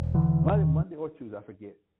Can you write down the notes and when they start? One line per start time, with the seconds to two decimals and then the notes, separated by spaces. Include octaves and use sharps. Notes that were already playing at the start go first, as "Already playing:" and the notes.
Already playing: E1
0.14 D3 E3
0.53 D#3